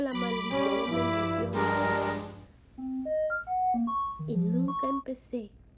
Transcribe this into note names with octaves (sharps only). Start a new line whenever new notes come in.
F#3 B5 D6
G3 C#4
G2 F3 E4
G3 G#3 D4 A#4
C4
D#5
F6
F#5
A#3
C#6
D#3
F3
C#6